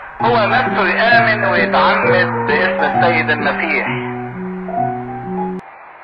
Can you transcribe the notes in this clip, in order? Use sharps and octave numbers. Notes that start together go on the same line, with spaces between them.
A#2 G#5
G5
G3
F5
A#2 E5
D5
G3
C#5
A#2 B4
A#4
G3
C#5
G#5
G5
A#2 F#5
G3
B2
F#3
F5
B2 F#5
G5
F#3
G#5